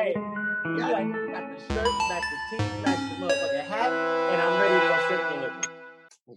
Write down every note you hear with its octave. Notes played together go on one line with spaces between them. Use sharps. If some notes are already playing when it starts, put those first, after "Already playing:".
G#3
F#6
E3
A5
A3
A4
C#4
C#2
B5
A5
A6
G#2
C#4
C#5
E3 C4 E4 B4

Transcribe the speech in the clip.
Hey, he got like, "They got the shirt, match the tee, match the motherfucking hat, and I'm ready to go sit in the living room.